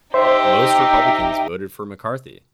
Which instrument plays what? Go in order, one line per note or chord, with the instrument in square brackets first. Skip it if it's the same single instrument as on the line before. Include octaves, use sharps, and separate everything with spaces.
[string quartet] D#4 G4 [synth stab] C5 [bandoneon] E5